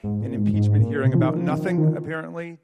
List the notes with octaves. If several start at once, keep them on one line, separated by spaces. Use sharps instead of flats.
G#2
A#2
G#2
G#2
A#2
C3
F3
D#3
F3
C3
D#3
F3
D#3